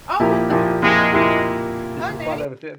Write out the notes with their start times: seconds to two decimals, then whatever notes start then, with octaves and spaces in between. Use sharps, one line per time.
0.20 A#2 F3 A#3 E4 G4
0.50 A#2 F3 A#3 E4 G4
0.82 A#2 F3 G#3 A#3 E4 G4
1.13 A#2 F3 G#3 A#3 E4 G4